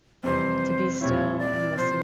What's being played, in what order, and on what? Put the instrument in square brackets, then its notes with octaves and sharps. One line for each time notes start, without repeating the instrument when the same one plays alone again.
[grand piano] F2 C3 E3 G3 [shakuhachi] C5
[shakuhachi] C5
[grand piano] A#2 G3 C4 E4 [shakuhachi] C#5
[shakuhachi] D5
[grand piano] C3 F3 [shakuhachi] C5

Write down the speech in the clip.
to be still and listen